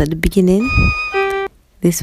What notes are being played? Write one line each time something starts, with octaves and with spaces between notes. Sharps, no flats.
D#6
G4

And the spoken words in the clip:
at the beginning, this